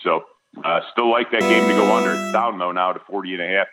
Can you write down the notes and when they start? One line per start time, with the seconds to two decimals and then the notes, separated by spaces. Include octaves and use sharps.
1.41 G3 B3 F4 E5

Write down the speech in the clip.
So uh, still like that game to go under. It's down though now to 40 and a half.